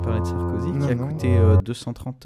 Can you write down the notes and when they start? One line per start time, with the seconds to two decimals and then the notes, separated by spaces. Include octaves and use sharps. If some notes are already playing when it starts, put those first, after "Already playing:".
Already playing: F2
1.17 F#2